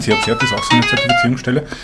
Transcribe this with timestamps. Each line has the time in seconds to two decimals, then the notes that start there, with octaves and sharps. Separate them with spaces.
0.11 A4
0.23 E6
0.40 B4
0.57 C#6
0.70 D#4
0.82 G#4
0.97 C#5
1.09 F5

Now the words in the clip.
CAZ ist auch so eine Zertifizierungsstelle,